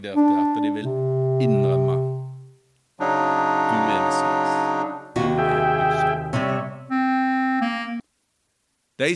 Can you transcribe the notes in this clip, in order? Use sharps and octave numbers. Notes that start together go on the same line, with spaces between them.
D4
C3
C#3 F#3 D4 D#4
D#2 C3 F#4
G#4 E5 G5
C3 G3 C#5 E5
C4
A#3